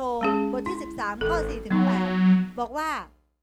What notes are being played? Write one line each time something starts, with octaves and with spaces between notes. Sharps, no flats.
G#3 C#4 G#4
E4
G#1 A4
F#3 B3 D#4